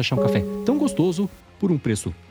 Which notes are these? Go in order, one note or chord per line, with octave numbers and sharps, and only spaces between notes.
G3 G#4 C#5